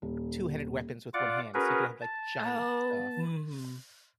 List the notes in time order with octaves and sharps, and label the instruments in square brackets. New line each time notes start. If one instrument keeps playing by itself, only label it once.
[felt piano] D#1
[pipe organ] F4 D5 F#5 D6
C#4 F#4 G#4 A#4 B4
A5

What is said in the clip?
two-handed weapons with one hand, so you could have like giant Oh. stuff. Mhm.